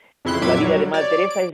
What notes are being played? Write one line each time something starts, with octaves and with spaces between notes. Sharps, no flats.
F2 C#3 E4 C6 F#6
F2 A#2 F#3 E5 D6 G#6
F#3 G3
C#5 D5
D7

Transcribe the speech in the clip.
la vida de Madre Teresa es